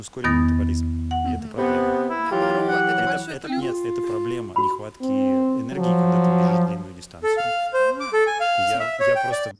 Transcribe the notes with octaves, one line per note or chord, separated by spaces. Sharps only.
E2 D#3 B3 D#6 A6 A#6
F#5
C3 B3
E4
E3 F#3 F4 G4
F#5
C4
F4
F#4 B5
C4
F3 F#3
A4
F5
C5
D6
A4
G#5
F5
E5
C#5
G5
D5